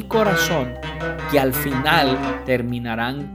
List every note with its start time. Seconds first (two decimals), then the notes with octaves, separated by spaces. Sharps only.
0.12 D#3
0.25 E3
0.38 D#3
0.83 D#3
1.00 E3
1.19 D#3
1.53 D3
1.71 D#3
1.89 D3
1.97 C#3
2.07 B2
2.15 C#3
2.23 B2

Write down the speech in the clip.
corazón que al final terminarán